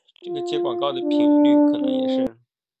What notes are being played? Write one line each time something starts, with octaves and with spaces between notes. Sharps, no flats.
F4
D4
C4